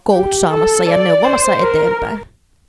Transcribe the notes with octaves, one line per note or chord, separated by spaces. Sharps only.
G4
A4
D5
C5
A#4